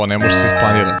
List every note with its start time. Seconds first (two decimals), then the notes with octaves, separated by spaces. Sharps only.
0.21 F#2 D#5 G6 G#6 E7
0.56 G#5 E6 A6